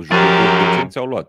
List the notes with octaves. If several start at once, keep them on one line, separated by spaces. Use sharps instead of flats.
F#2 F3 G4 G#4 A#4 A6